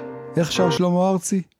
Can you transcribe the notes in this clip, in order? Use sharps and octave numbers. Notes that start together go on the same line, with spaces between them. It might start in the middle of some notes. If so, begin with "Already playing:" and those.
Already playing: C3 A#3 D4
C3 A#3 G4 A#4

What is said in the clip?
איך שר שלמה ארצי?